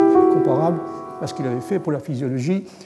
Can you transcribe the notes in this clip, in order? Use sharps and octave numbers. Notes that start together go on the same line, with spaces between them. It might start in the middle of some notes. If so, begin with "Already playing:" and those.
Already playing: E4 G4
F#4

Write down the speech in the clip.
comparable à ce qu'il avait fait pour la physiologie